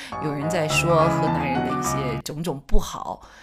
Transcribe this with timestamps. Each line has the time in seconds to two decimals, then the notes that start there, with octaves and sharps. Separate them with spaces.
0.12 A1 C#6
0.41 G#2 G#3
0.70 D2 E6
0.89 D6
0.98 C#3 E3 G#3
1.08 B5
1.27 E2 A5
1.41 G#5
1.55 B2 F#3 F#5
1.70 D6
1.84 C#2 D6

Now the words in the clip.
有人在说河南人的一些种种不好。